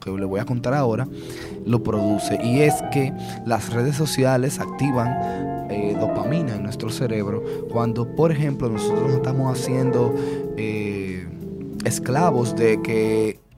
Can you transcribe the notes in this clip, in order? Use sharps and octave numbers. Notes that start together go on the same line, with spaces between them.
F#2 D5
D3
F#2
F#3
F#2
D3
E2
B2
E2
G3
E2
B2
D#4 E5
F3 F5
D3 E5
A#3 D#5
D#4 E5
F3 F#5
A#2 G5
F#3
A#2
A3
A#2
F#3
E4 G#5
F#3
B2
B3
E4
F#3
A#3 C6
C#3 G5
G#5
F2 A5
F#3 F5
A#3
C#3
F4
A3
E3
D4 E5
F4 D#5
A3 D5
G#3
C3
E2
E3
G#3
C3
C4 A#4
G#4
E3 A4
A2 A#4
G3 A4
C4
E3
G#2
E3
G#2
G#3
G#2 G#4
E3 A4
C3 A4
F3
C3
A#3
C3 C5
B4
F3 A#4
A4
F#2 G#4
A4
C#3
A4
F#2 G#4
E3
F#2
C#3
G3
C#3
F2
E3
G3
C#3
G#2
E3
G#2
G#3 A4
G#2
E3
A2
F#3
A2
A#3 A4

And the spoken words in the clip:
que le voy a contar ahora, lo produce. Y es que las redes sociales activan eh, dopamina en nuestro cerebro cuando, por ejemplo, nosotros nos estamos haciendo eh, esclavos de que